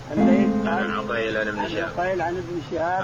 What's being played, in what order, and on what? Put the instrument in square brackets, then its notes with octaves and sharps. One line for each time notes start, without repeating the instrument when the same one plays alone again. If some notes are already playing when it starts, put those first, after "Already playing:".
[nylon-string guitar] G#3 A3 C4 F5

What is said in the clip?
الليث عن عقيل عن شهاب. عقيل عن ابن شهاب.